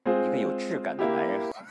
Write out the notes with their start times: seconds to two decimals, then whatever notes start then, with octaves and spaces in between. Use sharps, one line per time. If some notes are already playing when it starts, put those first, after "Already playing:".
0.05 G#3 C4 F4 G#4 C5
0.99 A#3 E4 G4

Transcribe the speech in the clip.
一个有质感的男人，